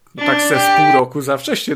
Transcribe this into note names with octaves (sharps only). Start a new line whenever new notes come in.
D4
G4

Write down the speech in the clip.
no tak ze z pół roku za wcześnie.